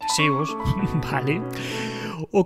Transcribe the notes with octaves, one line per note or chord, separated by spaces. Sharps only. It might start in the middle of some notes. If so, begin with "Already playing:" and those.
A5
B5
C#4 C#6
D6
A3
B5
B2
B2
C#4
A3